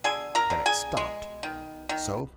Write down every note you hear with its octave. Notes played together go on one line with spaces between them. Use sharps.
D3 G#4 G#5
A#4 A#5
D3
G#4 G#5
G#3
D#3
D#3